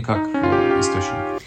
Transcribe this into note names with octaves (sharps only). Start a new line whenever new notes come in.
D#4
C#4
F4
G4
G4